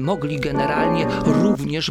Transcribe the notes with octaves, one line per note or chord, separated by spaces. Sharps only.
B4
F3 A3 C#4 D4 F#4
A#3 C4 D4 G#4 C5 C#5
B2 G3
G#2 A#3 B3 D#4 G#4